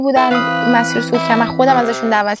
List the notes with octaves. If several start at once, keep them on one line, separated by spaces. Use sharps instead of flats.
E4 A4 C#5
E3 C4 B4 F5 B5 D#6
E4 B5
C3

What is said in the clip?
بودن این مسیر سود که من خودم ازشون دعوت